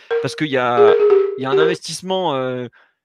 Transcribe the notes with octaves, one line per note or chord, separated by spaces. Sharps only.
A#4
G#4
A#4
G#4
G4
G4
A#4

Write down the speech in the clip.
parce qu'il y a, y a un investissement euh,